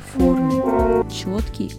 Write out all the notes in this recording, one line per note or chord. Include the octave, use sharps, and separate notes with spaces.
C4
A3 A#3 F#4 A#4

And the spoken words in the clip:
форме, четкий